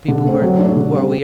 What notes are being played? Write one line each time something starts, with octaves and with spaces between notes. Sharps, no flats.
D3
A3 C4
F#3
A3 D4
D3
G3 C4